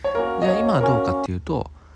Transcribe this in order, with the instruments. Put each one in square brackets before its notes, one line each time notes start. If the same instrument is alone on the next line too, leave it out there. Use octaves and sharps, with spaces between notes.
[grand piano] C#5
[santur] A#3 C#4 F#4 [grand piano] A#4
[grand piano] D#5
C#5
[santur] A#3 C#4 F#4 [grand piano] A#4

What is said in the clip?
じゃあ今はどうかっていうと